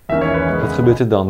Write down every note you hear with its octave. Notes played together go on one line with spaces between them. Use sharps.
E2 D#3 A#3 C#4 E5
C#5
B4
C#3 G#3 B3
G#3